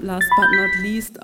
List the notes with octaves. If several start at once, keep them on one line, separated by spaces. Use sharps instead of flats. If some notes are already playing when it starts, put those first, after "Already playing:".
A6
B5
G6
B6